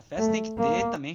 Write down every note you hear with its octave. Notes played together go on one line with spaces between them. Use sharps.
A3
A#3